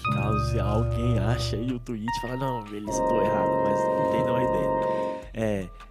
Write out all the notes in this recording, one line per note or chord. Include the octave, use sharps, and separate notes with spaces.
C#2 A#2 D#6
A#5
F#1 C#2 A2 C5 D#5 A#5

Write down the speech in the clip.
Caso se alguém acha aí o tweet e fala, não, ele citou errado, mas entendam a ideia. É,